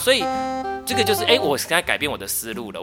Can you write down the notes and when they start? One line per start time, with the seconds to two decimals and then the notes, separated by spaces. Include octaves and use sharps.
0.21 C4
0.64 G4
0.93 G4
1.07 G4
1.18 F4
1.28 D#4
1.39 G4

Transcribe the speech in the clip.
所以。这个就是哎，我现在改变我的思路了。